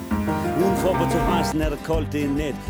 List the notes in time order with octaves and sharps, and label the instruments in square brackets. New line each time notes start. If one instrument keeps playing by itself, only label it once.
[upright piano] G#2
D#3
F4
A#3
C#2
C3
A#3
G3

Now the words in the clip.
Udenfor på terrassen er der koldt, det er net.